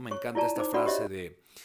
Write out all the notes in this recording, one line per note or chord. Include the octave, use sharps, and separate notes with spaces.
C#5 C#6
E4 F4 D5 A5 A#5
D#4 C5 D6
D4 F#4 D5 F5 F#5 B5
G4 C#5 D#5 E5